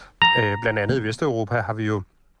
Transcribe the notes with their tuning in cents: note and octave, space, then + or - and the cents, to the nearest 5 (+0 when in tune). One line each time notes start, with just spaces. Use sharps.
A#5 -5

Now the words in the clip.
øh, blandt andet i Vesteuropa har vi jo